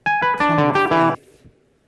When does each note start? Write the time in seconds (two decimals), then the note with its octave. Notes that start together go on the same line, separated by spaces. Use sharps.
0.06 G#5
0.22 B4
0.40 D4
0.58 D3
0.75 G4
0.91 E3